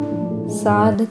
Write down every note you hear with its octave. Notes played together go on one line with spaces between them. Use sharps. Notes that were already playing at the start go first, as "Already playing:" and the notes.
Already playing: A2 D4
F3
A2
G#3
G#2